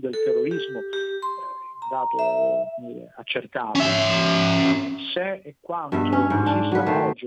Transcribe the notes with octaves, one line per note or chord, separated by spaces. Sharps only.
A4
G4
G4
C6
A#5
E5
C#4 E5
G2 B2 E5
C#4
G#2
D4
F#3 B4
D#3 A3 C5